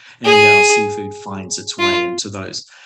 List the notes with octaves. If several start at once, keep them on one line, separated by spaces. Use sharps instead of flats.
G#4
F4